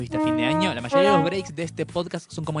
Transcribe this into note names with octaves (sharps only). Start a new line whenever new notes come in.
D#4
C#4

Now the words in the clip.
viste, a fin de año, la mayoría de los breaks de este podcast son como